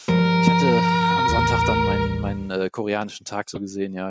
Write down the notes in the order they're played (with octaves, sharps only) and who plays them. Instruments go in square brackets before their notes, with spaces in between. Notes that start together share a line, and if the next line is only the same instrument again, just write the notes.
[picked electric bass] G2 F3 G3 [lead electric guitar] A#4
[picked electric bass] A1 D#2